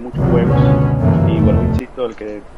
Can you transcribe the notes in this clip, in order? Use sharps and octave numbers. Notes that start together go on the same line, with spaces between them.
G#1 C#2 G2 C3 F3 F#3
F#1 C#2 B2 D3 B3 C#4
G1 F#2 C3 E3 A3 A#3
F1 D#2 A3